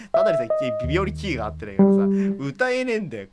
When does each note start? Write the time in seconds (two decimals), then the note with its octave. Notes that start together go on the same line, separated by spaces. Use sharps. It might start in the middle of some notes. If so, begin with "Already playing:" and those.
0.14 E5
0.50 D#5
0.84 D#2
1.79 G3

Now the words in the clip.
ただにさ微妙にキーが合ってないからさ歌えねえんだよ。